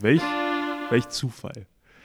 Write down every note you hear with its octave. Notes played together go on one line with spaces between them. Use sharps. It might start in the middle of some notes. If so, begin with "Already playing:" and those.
D4 F4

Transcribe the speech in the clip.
Welch Welch Zufall.